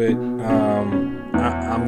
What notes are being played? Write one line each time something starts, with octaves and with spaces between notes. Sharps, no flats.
B2
C#4
C#4
E2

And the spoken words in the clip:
it. Um, I, I'm